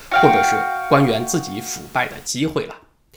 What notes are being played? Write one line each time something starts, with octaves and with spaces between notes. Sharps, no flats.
F#4 F5 G5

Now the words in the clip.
或者是官员自己腐败的机会了。